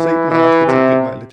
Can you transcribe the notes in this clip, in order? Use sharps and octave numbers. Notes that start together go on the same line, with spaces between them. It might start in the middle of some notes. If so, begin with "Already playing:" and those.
Already playing: E3
E3
C3